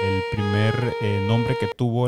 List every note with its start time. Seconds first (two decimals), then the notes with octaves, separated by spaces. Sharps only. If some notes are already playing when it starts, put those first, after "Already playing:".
Already playing: A#4
0.38 G#4
0.85 A#4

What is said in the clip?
primer eh, nombre que tuvo